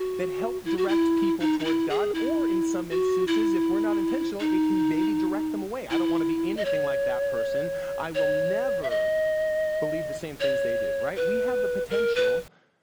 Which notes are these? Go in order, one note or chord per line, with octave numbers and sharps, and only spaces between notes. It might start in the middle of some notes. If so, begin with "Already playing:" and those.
Already playing: F#4
E4
F#4
E4
D#4
D#4
E4
G#4
E4
F#4
E4
D#4
E4
D#5
C#5
C#5
E5
D#5
C#5
B4
A#4
B4